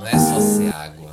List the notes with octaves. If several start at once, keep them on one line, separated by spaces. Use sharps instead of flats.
D#2
G#3